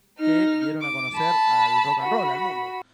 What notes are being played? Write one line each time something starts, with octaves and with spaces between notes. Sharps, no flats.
D#4 F6
D6
A5 B5
F#4 B5